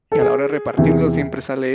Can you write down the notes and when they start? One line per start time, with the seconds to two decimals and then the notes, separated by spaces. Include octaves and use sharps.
0.12 A4
0.21 G#4
0.77 E2 C3 E3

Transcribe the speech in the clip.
Y a la hora de repartirlo siempre sale